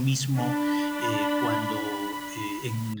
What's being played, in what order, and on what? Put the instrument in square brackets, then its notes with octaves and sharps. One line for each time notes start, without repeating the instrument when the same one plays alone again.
[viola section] D4 [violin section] B5